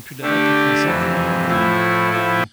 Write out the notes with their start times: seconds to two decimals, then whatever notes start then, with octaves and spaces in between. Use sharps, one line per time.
0.21 D3 A3 D4 G4
0.83 F2 C3 E3
1.46 A2 F3 A3 E4
2.10 A2 F3 A3 E4